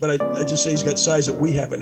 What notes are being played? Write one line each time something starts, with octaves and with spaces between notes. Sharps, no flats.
C#3 F3 G#3 B3 D5
F#2 D#3 G3 A#3
F2 D3 F#3 A#3 D#4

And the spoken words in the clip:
but I, I just say he's got size that we haven't